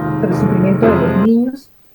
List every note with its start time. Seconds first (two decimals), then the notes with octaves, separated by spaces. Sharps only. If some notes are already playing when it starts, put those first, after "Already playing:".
Already playing: F1 D#2 D#3 G#3 D#4 F4
0.31 F1 D#2 D#3 G#3
0.83 F2 C3 F3 G#3